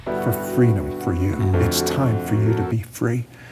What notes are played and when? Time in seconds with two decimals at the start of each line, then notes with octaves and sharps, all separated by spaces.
0.06 G2 D3 G3 B3 E4 F#4
1.54 F2 D3 F3 A3
2.27 A#4
2.45 A4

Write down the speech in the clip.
for freedom for you. It's time for you to be free.